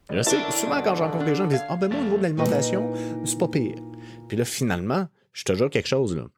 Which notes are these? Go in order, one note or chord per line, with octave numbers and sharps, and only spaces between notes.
A1 C#3
D3 C#4 E4 A#4 D5 A5
G2 B2 D3
D4
F5 G#6
F2 A3 A6
A#2 D#4 E4 B4 D#5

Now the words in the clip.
Je sais, souvent quand je rencontre les gens, ils disent, ah ben moi, au niveau de l'alimentation, c'est pas pire. Puis là, finalement, je te jure quelque chose, là.